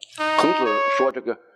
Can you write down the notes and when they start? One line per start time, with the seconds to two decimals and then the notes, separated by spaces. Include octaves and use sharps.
0.19 D#4
0.66 C#5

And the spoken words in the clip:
孔子说这个